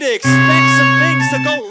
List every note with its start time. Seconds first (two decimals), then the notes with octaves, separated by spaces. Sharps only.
0.25 C3 C#5
1.20 A5